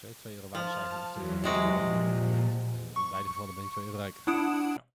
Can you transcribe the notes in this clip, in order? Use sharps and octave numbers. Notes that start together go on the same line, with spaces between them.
F3 A5 F6
E2 E3 F#3
C3 G#3 F#4
A#2 F3
C#6
D4 E4 F#5 D#6 D7 E7